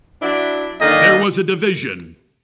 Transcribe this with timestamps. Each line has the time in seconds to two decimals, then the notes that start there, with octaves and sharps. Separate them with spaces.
0.22 F#3 D4 E4
0.81 A#2 D3 D#3 D#5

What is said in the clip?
There was a division,